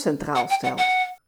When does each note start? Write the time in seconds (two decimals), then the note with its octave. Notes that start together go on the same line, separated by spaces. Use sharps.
0.36 F#5
0.50 G5
0.64 F#5
0.78 F#5